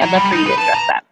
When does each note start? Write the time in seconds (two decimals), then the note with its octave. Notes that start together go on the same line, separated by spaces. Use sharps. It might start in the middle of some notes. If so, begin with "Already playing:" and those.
0.01 F#3
0.16 G3
0.32 D#4
0.46 B4
0.58 A5
0.74 A#5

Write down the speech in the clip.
I'd love for you to address that.